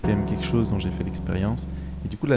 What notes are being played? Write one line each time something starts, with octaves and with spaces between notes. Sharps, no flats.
C#2 E3 F#3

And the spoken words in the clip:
quand même quelque chose dont j'ai fait l'expérience. Et du coup, la